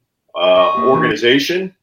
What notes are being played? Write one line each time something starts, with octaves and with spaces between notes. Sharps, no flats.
D#5 C#6
A#3 G4
E3 D4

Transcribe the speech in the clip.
uh, organization.